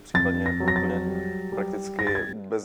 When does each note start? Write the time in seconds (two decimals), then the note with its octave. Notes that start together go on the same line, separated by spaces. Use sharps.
0.14 F2 A6
0.46 A#6
0.60 F#3
0.68 A#6
0.76 A6
1.06 G3
1.52 G3
1.98 G3 A#6
2.07 A6
2.15 G#6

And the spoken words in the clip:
případně jako úplně prakticky bez